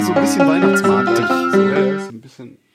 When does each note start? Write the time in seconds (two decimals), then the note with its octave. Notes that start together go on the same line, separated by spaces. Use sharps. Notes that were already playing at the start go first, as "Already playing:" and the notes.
Already playing: G#2
0.16 C#4
0.40 C#4
0.62 G3
0.73 F6
0.84 G3 E6
1.07 F4
1.23 F6
1.30 C4 E6
1.53 G3
1.76 G3